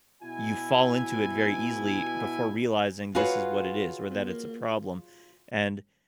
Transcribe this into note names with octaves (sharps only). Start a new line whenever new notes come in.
B2 E4 G#5
F4 F#4 G#4 B4 C#5 F#5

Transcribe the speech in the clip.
you fall into it very easily before realizing this is what it is or that it's a Mhm. problem. And